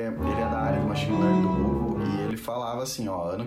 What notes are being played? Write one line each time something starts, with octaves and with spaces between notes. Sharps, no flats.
D#2 C#4
G#1 D3
F#3 E4
C#2
G#2 D#3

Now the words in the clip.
ele é da área de machine learning do Google e ele falava assim: ó, ano